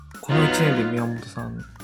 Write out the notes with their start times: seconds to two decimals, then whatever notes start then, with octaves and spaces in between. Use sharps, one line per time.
0.28 F#3 B3 D#4 F4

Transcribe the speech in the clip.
この1年で宮本さん、